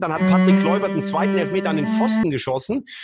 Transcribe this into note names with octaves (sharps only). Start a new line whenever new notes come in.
F#3
G3
G3
G3
G3
A3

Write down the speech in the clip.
Dann hat Patrick Kluivert einen zweiten Elfmeter an den Pfosten geschossen